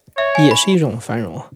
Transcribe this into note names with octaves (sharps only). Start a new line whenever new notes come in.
C#5 E5
G#5
B5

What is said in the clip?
也是一种繁荣啊。